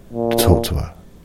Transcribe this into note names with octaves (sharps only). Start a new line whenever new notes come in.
A#2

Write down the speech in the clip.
to talk to her.